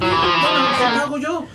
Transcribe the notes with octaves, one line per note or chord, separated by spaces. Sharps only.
F#3
E3
F3
E3
F3
C#4
C4
B3
A#3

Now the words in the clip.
Bueno, hoy pago yo.